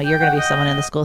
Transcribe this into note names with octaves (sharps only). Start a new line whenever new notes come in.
G5
F#5
D#5